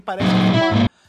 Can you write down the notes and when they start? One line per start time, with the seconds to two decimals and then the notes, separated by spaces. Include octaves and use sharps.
0.21 A#2 F#3 C4 D#4
0.53 E4
0.71 G#2 A3 A#3